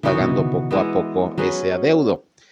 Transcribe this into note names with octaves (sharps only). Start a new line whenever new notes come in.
C#3 E3 B3 D#4 F#4
D#3
B2
C#3
D#3
E3 G#3 B3
D#3 F#3 C#4 G#4 B4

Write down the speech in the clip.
pagando poco a poco ese adeudo.